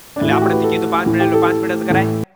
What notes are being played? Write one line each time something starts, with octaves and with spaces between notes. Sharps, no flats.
D4
A2 E3 E4
F#4
G4
B4
A4
A2 E3
G4
A4
A2 E3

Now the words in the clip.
એટલે આપણે કીધું પાંચ મિનિટ, એટલે પાંચ મિનિટ જ કરાય.